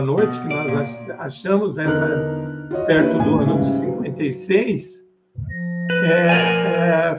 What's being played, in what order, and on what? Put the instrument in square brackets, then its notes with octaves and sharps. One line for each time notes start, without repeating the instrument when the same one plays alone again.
[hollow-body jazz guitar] B2
D5
A#2
[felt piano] E2 D3 D#4 A#4 F6 F#6
F4 F#4 C#5 D#5
A#3 D4 E4 G4 B4
A1 A2 A#3 G#5
G#2 C#3 E3 G3
F#3
[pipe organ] F3 A#6
[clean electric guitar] B4
A#4 D5 G#5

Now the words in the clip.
Noite, que nós achamos essa perto do ano de 56, é, é,